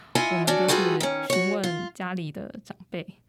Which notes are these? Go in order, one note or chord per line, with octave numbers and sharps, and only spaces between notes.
E4 F4 D#5 E5 F#5 G#5
C#4 D4 F#4 D5
G3 F4 F#4 G#4 A4 B4
D#3 C#4
F#4 C#5
F4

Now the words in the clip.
我们就是询问家里的长辈，